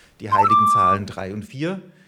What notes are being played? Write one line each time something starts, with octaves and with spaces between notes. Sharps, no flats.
C6
A5
E6
D6